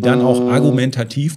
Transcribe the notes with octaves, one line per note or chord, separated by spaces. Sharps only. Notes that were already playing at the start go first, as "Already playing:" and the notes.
B2